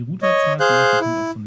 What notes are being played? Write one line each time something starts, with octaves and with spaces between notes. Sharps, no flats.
C#5 D#5
G#4 C5 F5 F#6 G6
E4